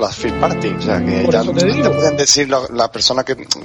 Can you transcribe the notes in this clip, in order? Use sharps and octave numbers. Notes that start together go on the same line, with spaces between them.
D2 C#3 F3 A4
F#2 F3 B3
F2 C#3 F3
D5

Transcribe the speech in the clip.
Las free party. O sea, que ya te pueden decir las la personas que,